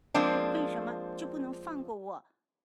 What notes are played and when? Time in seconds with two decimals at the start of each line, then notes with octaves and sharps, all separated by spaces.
0.14 F3 G#3 A#3 C4 D4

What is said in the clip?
你为什么就不能放过我？”